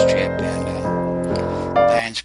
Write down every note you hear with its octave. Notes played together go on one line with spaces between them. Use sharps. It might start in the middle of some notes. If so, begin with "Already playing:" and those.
Already playing: F1 C5 D#5
F1
F2
F1
D5 F5